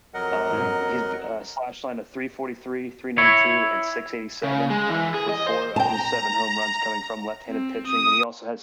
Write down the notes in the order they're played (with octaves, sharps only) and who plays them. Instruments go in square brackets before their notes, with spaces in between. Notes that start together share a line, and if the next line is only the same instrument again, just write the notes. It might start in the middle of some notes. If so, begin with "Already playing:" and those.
[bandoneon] F2 F#3 A#4 D#5 F#5
[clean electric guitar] E4 C#5
[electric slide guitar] C#3
G#3
E3
G#4
D#5
C5
[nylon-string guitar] G5 A5 [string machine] A#5
[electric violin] C4
D#6